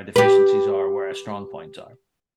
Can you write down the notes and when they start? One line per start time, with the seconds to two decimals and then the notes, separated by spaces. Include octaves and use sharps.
0.16 G4 B4